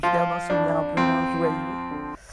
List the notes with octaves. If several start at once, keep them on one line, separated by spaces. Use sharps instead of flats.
F3 F4
F2 D4
F2 C4
F3
D3